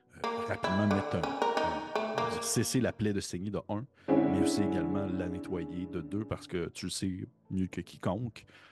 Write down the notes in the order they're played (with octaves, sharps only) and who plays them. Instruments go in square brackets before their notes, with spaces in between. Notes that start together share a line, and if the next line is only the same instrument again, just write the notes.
[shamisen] A#3
E4
D3
C#4
A#4
D#4
A3
A#3
[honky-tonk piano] D3 G#3 C4 C#4 E4